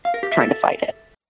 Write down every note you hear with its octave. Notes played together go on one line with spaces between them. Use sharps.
F5
A#4
G4
E5
A4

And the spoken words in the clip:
trying to fight it.